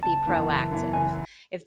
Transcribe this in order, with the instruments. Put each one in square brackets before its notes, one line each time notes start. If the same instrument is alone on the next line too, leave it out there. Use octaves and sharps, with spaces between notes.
[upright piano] F#1 [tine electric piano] A5
[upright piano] F#2 E3 B3
F#1
F#2 E3 B3
[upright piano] F#1 [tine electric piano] G#5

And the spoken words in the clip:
be proactive. If